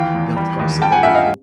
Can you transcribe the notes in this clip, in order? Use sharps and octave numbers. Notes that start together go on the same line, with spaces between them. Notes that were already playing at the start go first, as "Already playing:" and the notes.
Already playing: D#2 E3 F5 G5
E2
G3
D#2
G3 G5 A5
F#5 G#5
G2 E5 F#5
D#5 F5